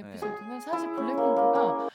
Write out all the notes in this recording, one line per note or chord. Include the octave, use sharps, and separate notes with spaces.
G#4
E4
C#4
A#3
A#3
A#3